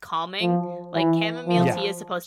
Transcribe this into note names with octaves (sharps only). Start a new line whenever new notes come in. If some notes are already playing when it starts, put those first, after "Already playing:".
F3
E3
F3